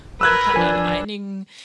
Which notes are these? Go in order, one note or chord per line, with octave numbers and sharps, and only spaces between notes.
A#4 B4 E6 F#6 G#6
F3 D4 G#5